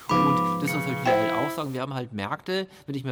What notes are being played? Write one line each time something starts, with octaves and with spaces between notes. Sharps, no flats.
G#2 F3 B3 B5 D6
C#3 C#7
E4 C5 G5